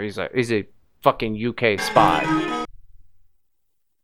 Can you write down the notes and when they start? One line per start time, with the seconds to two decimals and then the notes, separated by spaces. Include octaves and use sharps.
1.78 G#3
1.95 D3 B3
2.09 F#2 B4
2.24 D3 D#4
2.35 G#3 F4
2.48 A#3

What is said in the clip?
He's a he's a fucking UK spy.